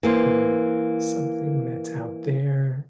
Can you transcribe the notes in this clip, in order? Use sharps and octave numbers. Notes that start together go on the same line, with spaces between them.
E3 A#3 C5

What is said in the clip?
from something that's out there,